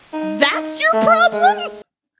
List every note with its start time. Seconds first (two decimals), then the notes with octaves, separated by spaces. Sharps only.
0.13 D#4
0.54 D#4
0.93 A3
1.32 G#3